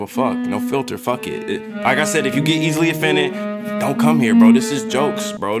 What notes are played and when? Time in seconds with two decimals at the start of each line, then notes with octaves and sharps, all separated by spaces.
0.14 B3
1.09 A3
1.73 G#3
2.37 D#3
3.01 F#3
3.31 G#3
3.63 G#3
3.96 A#3
4.27 A#3
4.59 A3
4.91 G#3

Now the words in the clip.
a fuck. No filter. Fuck it. it. Like I said, if you get easily offended, don't come here, bro. This is jokes, bro.